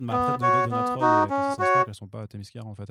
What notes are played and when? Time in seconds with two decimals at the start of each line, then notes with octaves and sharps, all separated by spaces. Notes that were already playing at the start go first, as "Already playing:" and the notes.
0.12 B3
0.41 F#4 C#5
0.71 B3
1.00 D#4 F#4
1.30 C#4
1.59 F#4 C#5